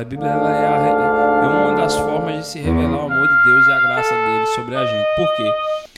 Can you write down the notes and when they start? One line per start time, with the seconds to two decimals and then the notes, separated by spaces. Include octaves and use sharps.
0.16 D2 G#2 D3 D4 F5
2.63 E2
3.11 F5
3.96 A4
4.76 D#5